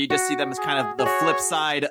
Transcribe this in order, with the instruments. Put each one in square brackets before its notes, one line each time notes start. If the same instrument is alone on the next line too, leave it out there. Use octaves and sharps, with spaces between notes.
[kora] F#4
[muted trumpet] G#4
[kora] G#4
[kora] F#4 [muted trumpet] C#5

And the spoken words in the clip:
you just see them as kind of the flip side